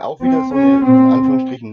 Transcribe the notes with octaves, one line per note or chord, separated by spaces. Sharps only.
C4
C#4
A#2 C4